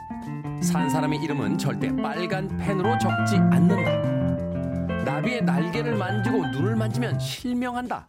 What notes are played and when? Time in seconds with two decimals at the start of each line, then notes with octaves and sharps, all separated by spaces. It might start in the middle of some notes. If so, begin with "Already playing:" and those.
Already playing: A5
0.10 A#3
0.27 D3
0.44 D3
0.61 F3
0.79 C4 A#5
0.96 D3
1.13 D3
1.29 C4 A5
1.46 G3
1.64 D3
1.81 C4
1.98 A3
2.15 A3
2.32 D#3
2.50 F2
2.67 D#3
2.84 A2 G5
3.01 A2
3.09 F5
3.18 A2
3.35 F3
3.52 A2
3.69 A2 A#4
3.78 C5
3.86 D#3 D5
4.04 C3
4.21 F2
4.38 F2
4.55 C3
4.72 F2
4.89 A3 C5
5.06 D3 C5
5.23 A3 D#5
5.40 F3
5.58 A3 A5
5.75 D3 D#5
5.87 A#4
5.91 A#2 C5
6.09 A#2 G5
6.26 C4 A5
6.43 C4 G5
6.60 A#2
6.77 A#2
6.94 C3
7.11 C3